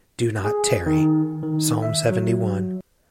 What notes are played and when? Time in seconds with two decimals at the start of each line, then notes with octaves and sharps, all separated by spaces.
0.45 G#4
0.86 D#3
1.43 D#3
1.82 E5
2.10 F#3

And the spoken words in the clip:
do not tarry. Psalm 71.